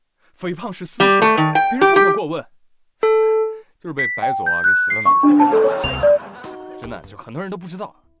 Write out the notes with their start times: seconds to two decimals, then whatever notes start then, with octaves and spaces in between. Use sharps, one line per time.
1.00 G3
1.22 A3
1.37 D#3
1.55 G5
1.81 G4
1.96 G4
3.03 A4
3.99 B6
4.22 G5
4.46 G6
4.64 F#6
4.90 C7
5.06 C#6
5.23 D4
5.40 A5
5.52 A4
5.64 C#5
5.84 F7
6.03 D5